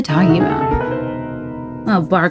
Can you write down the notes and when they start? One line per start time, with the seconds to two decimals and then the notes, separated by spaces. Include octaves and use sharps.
0.09 D2 D#4
0.20 E4
0.25 E1 F#4
0.40 E1 G#4
0.50 A4
0.55 C3
0.61 A4
0.71 B2 A#4
0.81 B4
0.86 D#4 C5